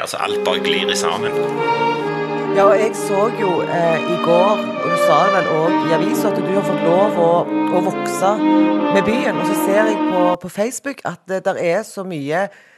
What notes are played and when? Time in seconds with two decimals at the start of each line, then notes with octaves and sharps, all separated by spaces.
0.24 G3 C4 G#4
1.14 D3 F3 A#3 D4 G#4
1.59 A#4
2.05 D#3 A#3 D4 G#4
2.49 G4
2.95 D#3 G3 D4 G#4
3.40 A#4
3.85 G3 A#3 D4 D#5
4.76 F3 C4 D5
5.65 D3 G3 A#3 D4 D#4
6.10 D4
6.56 D#3 G#3 C4
7.46 D3 G#3 C4 D#4
7.91 F4
8.37 F3 G#3 C4 D#4
8.82 D4
9.27 F3 A#3 D4 D#4
9.72 D#4